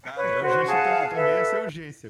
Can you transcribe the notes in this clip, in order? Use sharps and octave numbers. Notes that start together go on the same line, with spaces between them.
B4 C#5
F#4 C5
G#4 F5 F#5 A5
A4 B4 E5